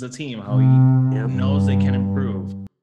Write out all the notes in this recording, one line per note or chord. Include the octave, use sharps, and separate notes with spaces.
C3
G2